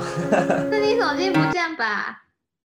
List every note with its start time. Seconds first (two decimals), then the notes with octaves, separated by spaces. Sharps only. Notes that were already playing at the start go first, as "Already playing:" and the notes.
Already playing: C#3 F3 C#4 G#4 C5
0.21 C#4
0.50 C#4
0.78 C5
1.06 C#4
1.34 D#3 G3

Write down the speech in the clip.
是你手机不见吧？